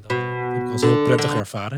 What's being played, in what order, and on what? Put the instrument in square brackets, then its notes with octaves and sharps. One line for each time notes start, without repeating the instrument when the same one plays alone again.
[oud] B2
D3
D3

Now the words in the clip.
Dat, eh, dat heb ik als heel prettig ervaren.